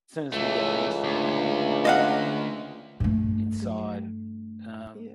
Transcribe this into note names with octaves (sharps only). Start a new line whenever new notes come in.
C#2 E3 A3
D2
D#5 F5 F#5
G2 A3